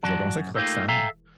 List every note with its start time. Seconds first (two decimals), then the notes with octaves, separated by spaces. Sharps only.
0.03 E3 F#3 F#4 D5 A5
0.37 F#2
0.56 A3 A#3 D#4 F4 G4
0.88 A4 E5 F5 G5 G#5 A#5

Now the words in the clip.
Je vais commencer avec Roxane.